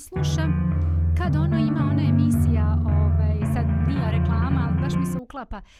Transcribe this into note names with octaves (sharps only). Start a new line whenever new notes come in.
E2 D3 E3
F3
E2 D3
G2 D3 G3
A3
D4
G2 D3 C#4
A#3
E2 D3
E2 D3
E2 C#3 A3
G3
D3
E3
E2 C#3 F3
F3
G3
F3
F2 D3 G3
F3
F3